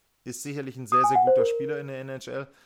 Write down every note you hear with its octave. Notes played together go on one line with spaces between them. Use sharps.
D#6
G#5
F#5
C5
A#4